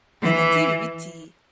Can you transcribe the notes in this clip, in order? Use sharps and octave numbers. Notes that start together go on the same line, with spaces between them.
E3